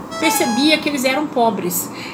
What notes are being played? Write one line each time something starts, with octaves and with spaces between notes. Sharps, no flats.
E5
A4
G#5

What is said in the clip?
percebia que eles eram pobres.